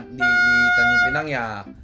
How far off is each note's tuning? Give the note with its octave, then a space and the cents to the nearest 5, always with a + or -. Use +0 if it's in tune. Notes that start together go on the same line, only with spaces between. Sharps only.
F5 +45